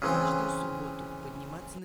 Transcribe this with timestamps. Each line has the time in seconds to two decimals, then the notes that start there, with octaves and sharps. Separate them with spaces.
0.02 C#3 E3 C4